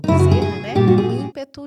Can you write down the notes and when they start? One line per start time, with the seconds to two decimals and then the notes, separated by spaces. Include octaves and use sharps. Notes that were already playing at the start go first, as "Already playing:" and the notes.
0.04 D#4
0.08 F#2 C#3 F#3 E4
0.19 F#4
0.31 G#4
0.42 G#4
0.75 A#2 G3 G4
0.88 F#4
0.98 G#4
1.09 G#4